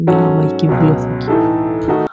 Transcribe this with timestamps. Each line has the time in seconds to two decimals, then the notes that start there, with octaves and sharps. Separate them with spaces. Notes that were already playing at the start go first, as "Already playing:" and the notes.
0.07 G#2 F#3 C#4 F#4 A4
0.67 C#2 B2 F#3 C#4
1.28 A2 E3 A3 D#4 A4
1.88 D#3 A3 D#4 F#4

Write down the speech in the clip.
μια μαγική βιβλιοθήκη.